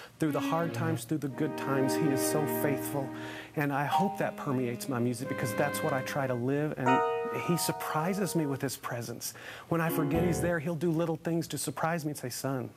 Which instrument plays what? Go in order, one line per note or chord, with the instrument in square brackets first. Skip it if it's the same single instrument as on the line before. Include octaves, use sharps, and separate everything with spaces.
[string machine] C#4
A#2
[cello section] A#2 A#3 D#4 G4
[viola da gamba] G#3 [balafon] G5 A#5
[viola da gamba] G#2 G3 C#4 [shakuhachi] C5
[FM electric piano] A#4 E5 F#5 A#5 D#6 F#6
[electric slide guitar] C#4 F4 B4
[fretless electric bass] D#2 A#2 G3 [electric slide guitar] A4 C5 F#5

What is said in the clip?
Through the hard times, through the good times, he is so faithful. And I hope that permeates my music because that's what I try to live. And he surprises me with his presence. When I forget he's there, he'll do little things to surprise me and say, Son,